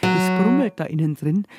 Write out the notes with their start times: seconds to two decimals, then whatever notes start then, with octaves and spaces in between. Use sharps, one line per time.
0.03 F#3